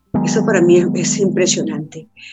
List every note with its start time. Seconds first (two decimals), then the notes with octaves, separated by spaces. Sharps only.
0.14 D#3 F#3 G#3 B3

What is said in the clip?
Eso para mí es, impresionante.